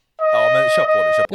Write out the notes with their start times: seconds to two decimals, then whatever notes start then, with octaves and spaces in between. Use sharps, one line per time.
0.22 D#5
0.87 D#5